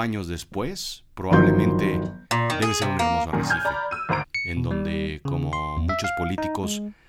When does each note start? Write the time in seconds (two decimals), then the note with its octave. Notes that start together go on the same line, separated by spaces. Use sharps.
1.31 G1 D#3 F3 F#3 C6 G6
2.31 A#2
2.50 D#3
2.62 G#4
2.82 C3
2.99 A#3
3.33 F#2 A#2 D#3 G#5
3.50 G#5 F6 G6 G#6
3.65 D5 A#5 B5
3.91 E6 D#7
4.09 G#1 D2 C5 A#5 D7
4.35 C#7
4.57 B2
4.71 G3
5.25 C#3
5.53 C6
5.77 E2
5.89 E5
6.04 F5
6.38 D#4
6.64 G#3